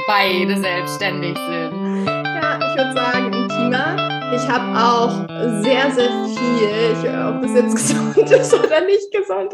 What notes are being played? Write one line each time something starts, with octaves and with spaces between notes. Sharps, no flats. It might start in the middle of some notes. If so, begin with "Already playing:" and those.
Already playing: C5
G3
D3 C5
D3
C4 D5
G3
D3 E5
G5
D3 E5
E5
C4 G5
E5
G3 D5
D5
D3 E5
G5
D3
E5
G5
C4 E5
G3 D5
E3
E3
C4 A4
A3 G4
E3 C5
E3
C4
A3
D3
D3
C4 D5